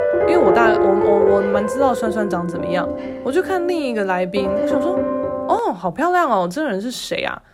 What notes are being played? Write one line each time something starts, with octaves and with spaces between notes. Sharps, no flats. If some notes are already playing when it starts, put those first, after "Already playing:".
Already playing: B4 D5 E5
F4
G#4
A4
G#4
F4
F4
G#4
A4
C5
B4
C5
B4
F4
E4
C4
D4
C4
C4
D4
D4
C4
D4
C4
C4
C4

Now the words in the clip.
因为我大我我我蛮知道酸酸长怎么样，我就看另一个来宾，我想说，哦，好漂亮哦，这个人是谁啊？